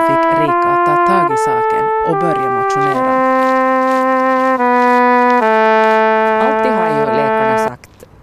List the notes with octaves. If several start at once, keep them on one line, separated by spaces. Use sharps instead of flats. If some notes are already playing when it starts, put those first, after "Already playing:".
Already playing: E4
F4
A4
G4
C4
B3
A3
A3